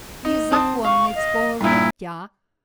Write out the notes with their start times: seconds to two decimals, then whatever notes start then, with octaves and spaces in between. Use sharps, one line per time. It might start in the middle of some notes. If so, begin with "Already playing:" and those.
0.25 D#4
0.52 C4 A5 D#6
0.85 F5 C#6
1.15 D#5
1.61 G2 A#2 E4